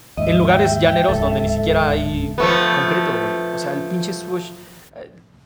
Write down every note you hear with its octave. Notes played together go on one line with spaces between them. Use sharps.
D#2 G#2 D#5 E5
G5
G5
D1 C#2 G#2 A4
F3 A3 B3